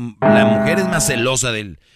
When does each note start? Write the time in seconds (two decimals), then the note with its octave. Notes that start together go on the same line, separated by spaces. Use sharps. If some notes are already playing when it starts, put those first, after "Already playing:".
0.22 G#2 C3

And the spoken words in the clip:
la mujer es más celosa del,